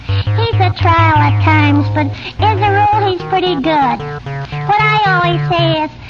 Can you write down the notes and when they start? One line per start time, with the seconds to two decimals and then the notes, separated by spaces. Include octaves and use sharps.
0.09 G2
0.27 G#2
0.53 G#2
0.81 G2
0.98 G#2
1.16 A2
1.29 G#2
1.40 G2
1.53 G#2
2.39 G2
2.57 A2
2.67 G#2
2.93 A2
3.20 D#3
3.46 E3
3.64 D#3
3.82 D#3
4.00 D3
4.26 C#3
4.52 D3
4.79 D3
5.06 D#3
5.24 D#3
5.33 D3
5.59 C#3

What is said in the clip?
He's a trial at times, but as a rule, he's pretty good. What I always say is,